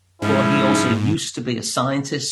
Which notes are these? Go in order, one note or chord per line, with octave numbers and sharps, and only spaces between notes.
G#2 F3 G3 C#4 E4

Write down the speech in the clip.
but he also used to be a scientist.